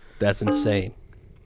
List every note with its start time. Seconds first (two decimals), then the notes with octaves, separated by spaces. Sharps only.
0.47 D4 A4 C5 C6